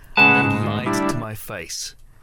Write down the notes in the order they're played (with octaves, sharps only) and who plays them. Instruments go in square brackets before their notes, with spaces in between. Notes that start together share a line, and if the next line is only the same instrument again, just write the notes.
[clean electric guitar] C#3 G#5 A5 [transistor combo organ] G#3 B4 F#5
[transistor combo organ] G#2
[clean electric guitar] D2
[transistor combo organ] G3 D4 E4